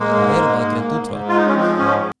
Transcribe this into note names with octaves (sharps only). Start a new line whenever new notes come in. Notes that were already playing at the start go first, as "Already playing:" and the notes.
Already playing: G#3 A#3
G#2
G#3
G#2
G#2
G#2
G#3 F4
D#4
C#4
F3 C4
G#2 C#4